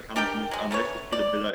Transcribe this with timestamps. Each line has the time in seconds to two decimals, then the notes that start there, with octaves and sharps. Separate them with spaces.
0.16 D4 G4 A#4 G5
0.51 F#3 G#3
0.71 D3 A3 B3 C#5
1.12 D5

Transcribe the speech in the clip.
kann ich mich an richtig viele Bilder